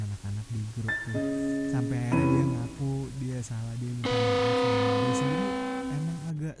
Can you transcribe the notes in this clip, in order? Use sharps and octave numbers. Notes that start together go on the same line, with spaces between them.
A6
C#3 D#5
F1 C3 E3 C#4 B5 D#7
C4 B4